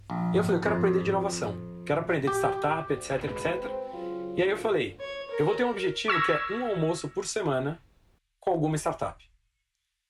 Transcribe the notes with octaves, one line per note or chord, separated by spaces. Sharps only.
A#1
F2
G4
D2
G#3 F#4 B4
C4
C#3 F#3 F4
D2 A#2
C#5
A#4
C#6 E6 G#6 A#6